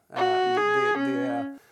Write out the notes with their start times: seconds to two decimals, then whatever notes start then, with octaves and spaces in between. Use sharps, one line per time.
0.16 F#4
0.57 G#4
0.97 C#4